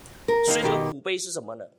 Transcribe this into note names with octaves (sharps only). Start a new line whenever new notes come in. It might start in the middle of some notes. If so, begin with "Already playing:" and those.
A#4
D#2 D#3 A#3
B2 D#3 G4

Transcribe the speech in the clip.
所以，这个苦悲是什么呢？